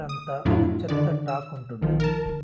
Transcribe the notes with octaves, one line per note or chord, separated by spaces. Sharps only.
D#6
F2 A2 F#3 D4 E4 F4
D3 D#3 D5
E6
B1 D#3 F3
A#4 A5